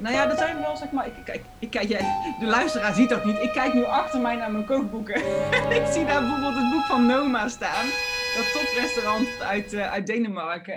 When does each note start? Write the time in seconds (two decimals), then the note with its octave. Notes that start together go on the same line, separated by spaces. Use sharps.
0.14 D#5
0.38 F#5
2.00 G5 A5
2.48 D#5
5.20 G1 G#2 G3 C#4
6.08 G#5 E6
7.71 B4 G#5